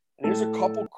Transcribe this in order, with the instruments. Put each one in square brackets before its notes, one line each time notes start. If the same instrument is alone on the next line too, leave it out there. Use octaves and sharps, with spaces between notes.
[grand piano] A2 A4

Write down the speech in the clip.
and here's a couple.